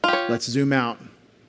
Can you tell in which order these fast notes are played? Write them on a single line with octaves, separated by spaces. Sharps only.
F4 G4 C#5